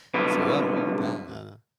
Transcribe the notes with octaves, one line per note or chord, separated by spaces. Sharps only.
C2 B2 D3 F#3 B4